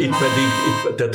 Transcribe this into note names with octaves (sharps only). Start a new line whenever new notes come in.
D#4 E4 C5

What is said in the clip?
itt pedig, itt, tehát